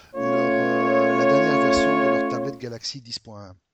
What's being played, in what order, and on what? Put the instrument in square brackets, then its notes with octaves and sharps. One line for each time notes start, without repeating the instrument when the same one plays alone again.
[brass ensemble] A3 C#4 F4 C#5